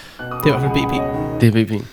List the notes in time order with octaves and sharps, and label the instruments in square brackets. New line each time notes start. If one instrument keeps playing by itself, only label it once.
[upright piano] B2 F#6
D#6
C#2 B5
F#5
C#2 G#5
F#5
B2 C#5
D#5
D#3